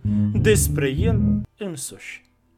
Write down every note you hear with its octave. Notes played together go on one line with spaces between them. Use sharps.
G#2
E2 A2 D3
D2 G2 C#3
D3
E2 A2 F3
D#1 G#3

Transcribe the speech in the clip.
Despre el însuși.